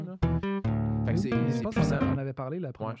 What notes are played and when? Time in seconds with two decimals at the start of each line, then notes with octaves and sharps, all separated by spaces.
0.22 D#2 B2 E3
0.43 G3
0.64 D2 A2
1.32 B2 A#3
1.76 G#1 D#3 G3 A#3
2.01 D2 G2 B3 C4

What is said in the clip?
Mhm. Fait que Mais, je pense qu'on on avait parlé la première Ouais.